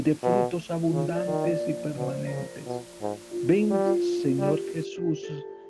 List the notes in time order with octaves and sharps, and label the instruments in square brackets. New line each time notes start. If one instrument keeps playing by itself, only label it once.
[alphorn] B2
C#3
D#3
B2
C#3
B2
G#2
G3
G3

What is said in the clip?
de frutos abundantes y permanentes. Ven, Señor Jesús,